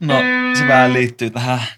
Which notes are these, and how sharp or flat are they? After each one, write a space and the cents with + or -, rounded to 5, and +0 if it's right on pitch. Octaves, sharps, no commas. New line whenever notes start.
B3 +30